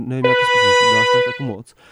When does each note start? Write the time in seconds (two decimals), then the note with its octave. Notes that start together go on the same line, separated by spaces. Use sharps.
0.24 B4 B5